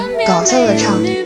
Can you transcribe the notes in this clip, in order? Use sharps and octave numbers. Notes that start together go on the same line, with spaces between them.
E5
A2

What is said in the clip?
搞笑的唱，